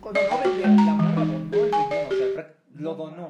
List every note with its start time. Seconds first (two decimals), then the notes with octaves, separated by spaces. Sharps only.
0.15 D5
0.31 G5
0.45 F#4
0.64 G#3
0.78 A#5
0.99 E3
1.17 D#4
1.53 G#4
1.73 G#5
1.91 D5
2.11 G4